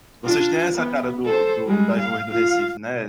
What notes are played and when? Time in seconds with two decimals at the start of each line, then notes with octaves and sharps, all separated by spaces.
0.24 D4 F4
0.74 B3
1.24 A4 C5
1.66 G3 G#3
1.99 F5
2.30 F4 F5